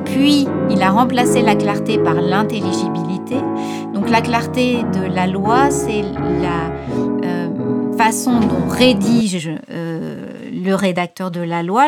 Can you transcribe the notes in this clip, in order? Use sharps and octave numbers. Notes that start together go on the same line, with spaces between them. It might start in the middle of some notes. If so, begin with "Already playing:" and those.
Already playing: G2 D#3 F#3 A3 C4
G2 D#3 F#3 A3 C4
G#2 D#3 G#3 C4 E4
G#2 D#3 G#3 C4 E4
A2 E3 A3 C#4 F#4
A2 E3 A3 C#4 F#4
F#2 D#3 F#3 A#3
F#2 D#3 F#3 A#3
D2 C#3 F3
D2 C#3 F3
B2 G#3 B3 D4
B2 G#3 B3 D4
E2 C3 D#3 F#3 A#3
C3 D#3 F#3 A#3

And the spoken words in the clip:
Puis, il a remplacé la clarté par l'intelligibilité. Donc, la clarté de la loi, c'est la euh, façon dont rédige euh, le rédacteur de la loi.